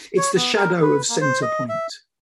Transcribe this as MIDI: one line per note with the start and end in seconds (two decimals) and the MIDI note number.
0.17 0.31 73
0.36 0.52 59
0.56 0.72 70
0.82 1.02 71
1.09 1.17 58
1.21 1.40 72
1.42 1.64 75
1.69 1.87 76